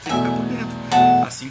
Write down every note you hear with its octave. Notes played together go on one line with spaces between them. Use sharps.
F#5
E2 B2 A3 E5 G#5
E2 B2 A3 F#5 A5